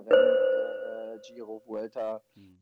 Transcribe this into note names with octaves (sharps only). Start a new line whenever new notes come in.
B4 C5